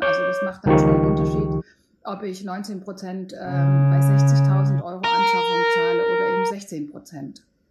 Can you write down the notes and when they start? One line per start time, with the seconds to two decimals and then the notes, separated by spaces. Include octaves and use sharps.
0.02 C#5 D6 G6
0.66 C#2 D#3 F3 G4 C#6
3.47 C#3
5.04 A#4